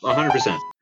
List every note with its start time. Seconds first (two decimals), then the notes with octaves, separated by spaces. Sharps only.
0.10 E5
0.20 F#5
0.30 G5
0.40 A5
0.50 B5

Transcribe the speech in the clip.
100%.